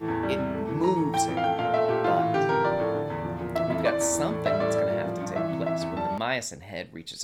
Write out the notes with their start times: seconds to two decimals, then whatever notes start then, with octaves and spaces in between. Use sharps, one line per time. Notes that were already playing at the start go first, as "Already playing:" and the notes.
Already playing: A2 E3
0.08 E2
0.23 G3
0.38 C3
0.54 A3
0.68 E3
0.84 E3 A#5
0.99 A2
1.14 E3 G5
1.29 F2
1.37 F5
1.44 A3 G5
1.59 A#2 F5
1.74 A3 E5
1.89 A#2 G4
2.04 E3 F4
2.19 A2
2.34 D3 G4
2.49 F2 A#4
2.65 F3 D5
2.80 A2
2.95 D3
3.10 E2
3.25 F3
3.40 A#2
3.55 E3 E5
3.70 F2 E5
3.85 E3 D5
4.00 E2
4.15 E3
4.31 A2
4.46 G3 E5
4.60 A2 D5
4.75 G3
4.90 A#2
5.06 F3
5.21 G2
5.36 E3 E5
5.51 C3
5.66 E3 E5
5.81 E2
5.96 G3 A5